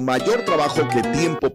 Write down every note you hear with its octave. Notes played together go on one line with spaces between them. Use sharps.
G3 E5
E5
C#4 C#5
F#4
B2 F#4
G4
A#3 E4
F#4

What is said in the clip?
mayor trabajo que tiempo